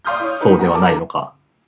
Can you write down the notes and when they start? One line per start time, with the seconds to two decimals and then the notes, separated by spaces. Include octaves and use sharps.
0.05 D5 F5 C6 D#6 F6 G6
0.20 E4 C#5
0.41 D#4 A#4 B4
0.58 A#1 F#4 A#5
0.73 A4 A#4 A5 D6
0.86 D3 A4 A#5